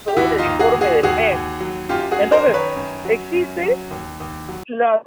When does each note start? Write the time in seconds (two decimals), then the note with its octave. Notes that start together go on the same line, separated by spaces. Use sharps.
0.08 G4
0.17 D#2 E4 F#4
0.38 D#4 F4
0.45 D#2
0.59 F#4 G#4
0.74 D#2
0.81 F#4 G#4
1.03 D#2 F#4 G#4
1.32 D#2
1.60 F#3
1.89 F#2 F4 G4
2.11 F#4 G#4
2.19 F#2
2.32 A#4 C5
2.47 D#3
2.54 B4 C#5
2.76 F#2
3.05 F#3
3.33 F#2
3.63 F#3
3.91 D#2
4.20 D#2
4.48 F#3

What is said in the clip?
según el informe del mes. Entonces, existe las